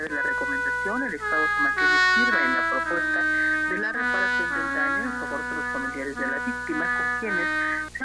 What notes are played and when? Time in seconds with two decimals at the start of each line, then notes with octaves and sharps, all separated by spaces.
0.12 B4
1.21 G#4
1.77 F#4
2.32 E4
2.86 D#4
3.96 B3
4.52 C#4
5.06 B3
6.17 B3
6.71 B3
7.27 D#4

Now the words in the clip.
de la recomendación, el Estado se mantiene firme en la propuesta de la reparación del daño en favor de los familiares de la víctima, con quienes se